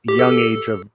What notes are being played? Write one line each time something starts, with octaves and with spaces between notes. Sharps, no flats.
G4
A4